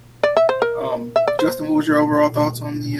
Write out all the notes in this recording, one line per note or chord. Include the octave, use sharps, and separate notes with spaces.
D5
E5
C5
A#4
E5
D5
C5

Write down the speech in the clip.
Um, Justin, what was your overall thoughts on the?